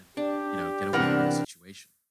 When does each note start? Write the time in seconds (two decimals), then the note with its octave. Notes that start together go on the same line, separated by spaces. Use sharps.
0.17 D4 G4
0.93 C3 E3 B3 D4 A#4 F#5